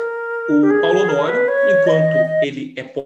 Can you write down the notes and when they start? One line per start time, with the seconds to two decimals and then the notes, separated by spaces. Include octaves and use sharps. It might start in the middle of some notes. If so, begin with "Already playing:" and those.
Already playing: A#4
0.63 G4
0.70 G#4
1.08 A#4
1.29 B4
1.48 C#5
1.87 D#5
2.25 D#5